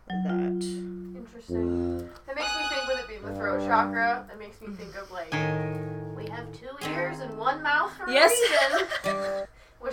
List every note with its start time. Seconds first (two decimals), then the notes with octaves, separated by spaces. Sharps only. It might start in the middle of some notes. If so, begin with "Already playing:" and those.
0.10 F#3
0.30 F4
1.50 F2
2.39 G#5 D#6 F#6
3.23 G2
5.32 A2 D#3 D#5 G#5
6.81 D#3 C4 G#4
9.04 G3 D5